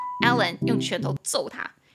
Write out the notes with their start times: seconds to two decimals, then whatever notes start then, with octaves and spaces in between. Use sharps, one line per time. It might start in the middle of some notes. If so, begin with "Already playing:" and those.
Already playing: B5
0.20 C3 E3 G3
0.61 C3 E3 G3
1.01 C#3